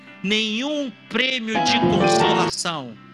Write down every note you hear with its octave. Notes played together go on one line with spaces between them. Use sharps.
B3 E4 F4 F5 G#5
A2
D#1 F2 F4
A3 G4 D5 G5 D#7
E2 E3 F#4 A#4 A5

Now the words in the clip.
nenhum prêmio de consolação